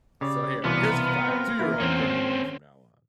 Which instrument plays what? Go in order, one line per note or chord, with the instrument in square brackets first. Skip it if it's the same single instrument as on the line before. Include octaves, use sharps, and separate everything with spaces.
[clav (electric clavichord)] C#3 C#5 [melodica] G4 D5
[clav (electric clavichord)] C2 B2 E3 [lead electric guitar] B3 [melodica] F4 A#4 A#5
[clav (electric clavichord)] C4 B4
E3 A#3 E4
[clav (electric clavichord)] E2 [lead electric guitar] C4 C#4
[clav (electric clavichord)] G#1 [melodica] C6